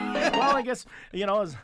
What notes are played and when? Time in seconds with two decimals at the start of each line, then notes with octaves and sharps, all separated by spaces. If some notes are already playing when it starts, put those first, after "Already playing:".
Already playing: G#3 B3 D#4
0.15 D5
0.24 F5
0.33 A#5
0.41 G#5